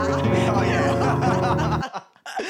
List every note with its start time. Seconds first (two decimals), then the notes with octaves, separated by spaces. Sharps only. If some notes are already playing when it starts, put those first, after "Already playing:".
Already playing: F2 C#4
0.08 C#3
0.24 A#2
0.31 F#3
0.55 F2
0.79 C#4
1.02 C#3
1.26 F#3
1.50 D#2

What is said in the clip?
Oh, really? Oh, yeah.